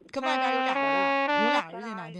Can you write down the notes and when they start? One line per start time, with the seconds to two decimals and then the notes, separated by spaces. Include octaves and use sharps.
0.23 C4
0.75 C#4
1.28 D4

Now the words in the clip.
跟外边有俩人，有俩人这男的。